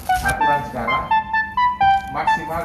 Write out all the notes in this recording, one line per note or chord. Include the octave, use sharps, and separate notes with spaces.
F#5
G5
A5
C6
A5
A5
B5
G5
A5